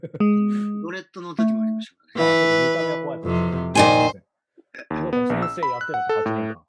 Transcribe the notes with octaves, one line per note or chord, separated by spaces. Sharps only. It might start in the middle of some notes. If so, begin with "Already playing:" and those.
G#3
A3
E3 B4
F2 C3
A#2 D#3 C5 G#5
D#2
B3
A#1
E6
B5
F#6
F#5
A4
A2